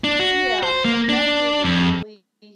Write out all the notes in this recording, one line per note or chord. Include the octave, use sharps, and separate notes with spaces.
D4
F#4
C5
A#3
D4
F2